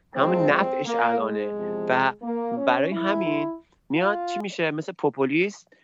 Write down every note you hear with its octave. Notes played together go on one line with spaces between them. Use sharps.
G2 F3 G#3 C4
C4
A#3
G#3
E2 C3 F3
A#3
C#4
E2 E3 G#3 E4
F4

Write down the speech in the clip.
همون نفعش الانه. و برای همین میاد چی میشه؟ مثل پوپولیست